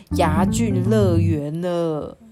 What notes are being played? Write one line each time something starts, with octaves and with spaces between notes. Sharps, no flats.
F2 D4
F1 F3
G3
A1
A3
A2 A#3
A#2 C4
A#2 A3
G2
G2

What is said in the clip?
牙菌乐园了。